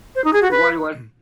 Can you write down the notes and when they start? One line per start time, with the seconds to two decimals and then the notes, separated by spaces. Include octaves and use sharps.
0.15 C5
0.24 D#4
0.33 G#4
0.42 F#4
0.51 B4